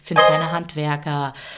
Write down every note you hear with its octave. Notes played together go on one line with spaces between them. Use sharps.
C5 D#5 G#5